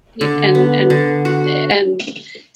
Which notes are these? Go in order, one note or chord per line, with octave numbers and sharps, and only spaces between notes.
D3
B3
D3
F#4